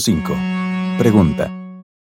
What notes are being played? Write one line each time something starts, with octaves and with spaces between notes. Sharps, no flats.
F#3 C#5